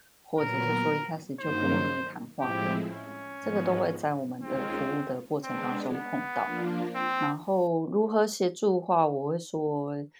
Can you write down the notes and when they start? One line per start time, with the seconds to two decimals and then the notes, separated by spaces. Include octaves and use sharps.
0.38 A#2 F#3 B3 A#4
1.39 G2 D#3 F#3 A#3 D#4 C5
2.40 A2 F3 G#3 C4 E4 G4
2.91 C#4
3.41 G#2 F3 G#3 B3
4.42 D#2 D#3 G#3 C4 C#4 F4
5.43 G#3 B3 C4 D4
5.94 B3
6.44 F3 A#3 D4 F4
6.95 C4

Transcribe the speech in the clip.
或者是说一开始就不愿意谈话的，这个都会在我们的服务的过程当中碰到。然后如何协助的话，我会说